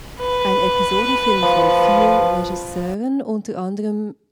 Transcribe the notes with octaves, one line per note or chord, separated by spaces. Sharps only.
B4
F3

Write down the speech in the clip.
Ein Episodenfilm von vier Regisseuren, unter anderem